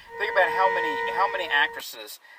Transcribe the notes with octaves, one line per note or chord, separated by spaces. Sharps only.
A#4 B4